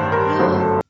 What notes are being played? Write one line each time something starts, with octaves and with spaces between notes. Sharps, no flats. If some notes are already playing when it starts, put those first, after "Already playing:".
Already playing: A1 G2 D#3 C5
A#4
G1 F#2 F#3 A3 C5
A4